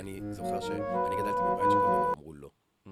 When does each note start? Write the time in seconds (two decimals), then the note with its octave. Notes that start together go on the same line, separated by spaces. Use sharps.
0.13 G#2
0.38 F#3 A#3
0.62 G#2 A#4
0.78 C#5
0.86 F#3 A#3
0.94 B4
1.10 G#2
1.34 F#3 A#3
1.59 G#2 B4
1.82 F#3 A#3